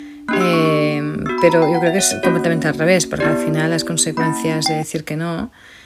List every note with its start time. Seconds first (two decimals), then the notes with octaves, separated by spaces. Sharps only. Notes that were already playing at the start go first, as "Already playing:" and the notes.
Already playing: D4
0.29 A#3 D4 G4 F#6
0.41 E6
0.53 C#6
0.65 C#6
1.26 B3 F#4 E6
1.38 B5
1.50 A#5
1.62 G5
1.74 F#5
1.86 E5
1.99 C#5
2.11 C#5
2.23 A#3 C#4 F#4 C#5
3.20 B3 E4 G4 D5
4.17 A#3 C#4 E4 B5
4.66 G5